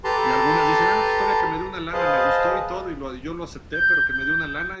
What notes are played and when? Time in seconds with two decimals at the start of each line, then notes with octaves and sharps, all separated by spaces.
0.04 G4 A4 B4 A5 A#5 C6
1.93 G#4 B4 C5 D#5 F5 A5
3.73 G6
4.12 G6